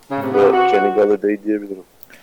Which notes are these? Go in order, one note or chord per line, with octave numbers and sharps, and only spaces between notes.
C#3
C3
B3
C3
F#4